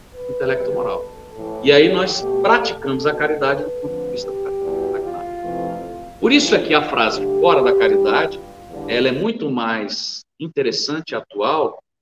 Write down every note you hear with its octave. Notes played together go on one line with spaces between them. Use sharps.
B4
B2 G3
A4
A2 E3 A3
G4
B2 A3
A4
B2 A3
B4
F2 D3 A3
G4
E2 B2 G3
F4
F2 C3 E3 A3
F2 E3 G3 F4
G2 D3 A3 G4
G2 E3 G3
F4
E2 D3 G3